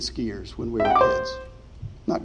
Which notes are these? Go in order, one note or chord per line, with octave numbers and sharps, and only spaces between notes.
E5
G5
F#5
D6
C5